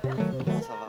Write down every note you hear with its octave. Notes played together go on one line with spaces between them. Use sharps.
C3
D#3 F#3 A3
C3
D#3 F#3 A3